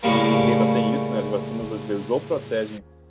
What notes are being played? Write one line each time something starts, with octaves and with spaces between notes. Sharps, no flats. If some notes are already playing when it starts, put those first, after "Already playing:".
A2 C#3 G3 A#3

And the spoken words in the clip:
porque ainda tem isso, né? As vacinas às vezes ou protegem.